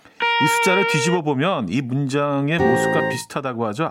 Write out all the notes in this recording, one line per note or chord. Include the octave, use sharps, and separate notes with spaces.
A#4
A1 F#4 G4 C5 A#5